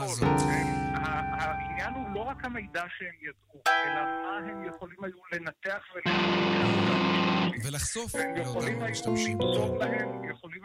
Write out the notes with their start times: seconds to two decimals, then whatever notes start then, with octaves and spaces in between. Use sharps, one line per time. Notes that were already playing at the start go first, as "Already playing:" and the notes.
0.22 C2 F2 D3 G#4 A#4 G5
3.66 E4 B4 G5 G#5
6.06 G2 F3
8.14 C#4 B4 G5
8.54 C#3 E3 A#3
9.07 A3 F4
9.40 B1 F#3 B4 C5
9.81 B2 G3 A#3 C4 F5